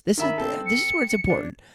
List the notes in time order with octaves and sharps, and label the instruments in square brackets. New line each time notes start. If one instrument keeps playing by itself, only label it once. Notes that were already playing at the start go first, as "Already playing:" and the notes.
[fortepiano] D#3 E5 B5
C4 A4
[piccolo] C#7
[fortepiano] D4